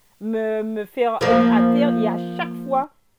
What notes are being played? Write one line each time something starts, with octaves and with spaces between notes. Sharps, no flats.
F3 A#3